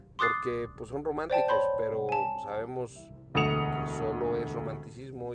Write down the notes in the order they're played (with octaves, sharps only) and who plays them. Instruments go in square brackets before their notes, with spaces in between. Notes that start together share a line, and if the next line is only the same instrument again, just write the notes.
[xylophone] C6 D6 D#6 F#6 A6 C7
C5 D5 G5 A5
C#5 B5 C6 G6
G#5 A5
[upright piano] E1 D2 A3 D#6 C#7 F7